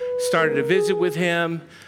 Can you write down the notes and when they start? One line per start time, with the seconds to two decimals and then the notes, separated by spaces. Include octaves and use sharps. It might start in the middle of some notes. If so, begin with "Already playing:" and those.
Already playing: B4
0.36 D#2 D#3 G#3 B3 D#4 A#4
0.73 G#4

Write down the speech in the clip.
Started a visit with him.